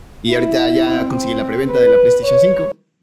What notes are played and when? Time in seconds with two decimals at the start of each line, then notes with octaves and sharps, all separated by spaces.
0.28 E4
0.87 C4
1.67 B4
2.23 C#5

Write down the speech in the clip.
Y ahorita ya conseguí la preventa de la PlayStation 5